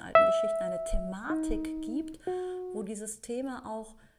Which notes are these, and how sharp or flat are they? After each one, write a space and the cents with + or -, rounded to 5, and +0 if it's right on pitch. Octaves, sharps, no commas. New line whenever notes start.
E5 -5
D#4 +25
F#4 -20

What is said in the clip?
alten Geschichten eine Thematik gibt, wo dieses Thema auch